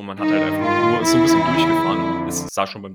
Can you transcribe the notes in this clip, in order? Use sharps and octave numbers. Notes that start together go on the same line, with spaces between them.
G2 D#3 D#4
F4
E2 C#3 E3 E4
F2 D3